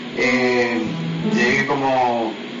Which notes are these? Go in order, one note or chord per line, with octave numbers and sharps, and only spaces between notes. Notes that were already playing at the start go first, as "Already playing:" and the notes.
B3
E3
G#3 A3